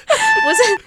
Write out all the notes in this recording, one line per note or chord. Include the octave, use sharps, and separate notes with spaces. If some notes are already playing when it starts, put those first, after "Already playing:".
A5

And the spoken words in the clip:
不是，